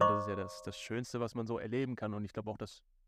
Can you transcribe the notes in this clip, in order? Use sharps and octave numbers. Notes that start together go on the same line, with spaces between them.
C5 D#5 A#5 C#6 D6